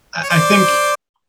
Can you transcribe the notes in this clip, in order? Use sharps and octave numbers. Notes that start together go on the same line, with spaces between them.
C#5
C5 D5